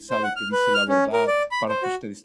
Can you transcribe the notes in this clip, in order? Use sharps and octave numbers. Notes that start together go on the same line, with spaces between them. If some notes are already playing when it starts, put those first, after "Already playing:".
C5
F#5
F6
B4
F6
C#4
A#4
D5
B5
C5
F#4